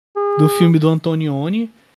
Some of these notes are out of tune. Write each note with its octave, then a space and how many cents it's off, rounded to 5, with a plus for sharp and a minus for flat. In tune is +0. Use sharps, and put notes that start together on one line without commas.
G#4 -35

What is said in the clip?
do filme do Antonioni